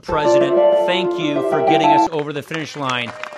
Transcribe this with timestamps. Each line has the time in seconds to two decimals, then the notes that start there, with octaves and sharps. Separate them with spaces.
0.08 A4 C5
0.25 F4 D5
0.41 F4 C5 E5
0.56 A4 D5 F5
0.72 A4
0.88 F4
1.04 F4
1.20 E4 D5
1.36 G4 C5 E5
1.52 A#4 E5 G5
1.67 E4 E5 G5
1.83 E4 F5 A5